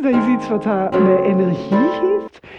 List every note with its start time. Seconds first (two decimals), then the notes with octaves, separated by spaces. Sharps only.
0.13 D#3 G#3 C4
0.92 C#3 F#3 A3 C4
1.72 G3 C4 E4 A4